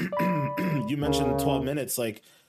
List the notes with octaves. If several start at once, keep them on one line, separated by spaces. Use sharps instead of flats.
D5 B5
D2 C#3 A#4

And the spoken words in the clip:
you mentioned 12 minutes, like.